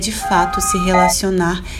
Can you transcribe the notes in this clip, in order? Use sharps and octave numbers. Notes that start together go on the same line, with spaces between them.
G#4 F5 G5
D#6
E5 F#5 A5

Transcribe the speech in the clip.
de fato se relacionar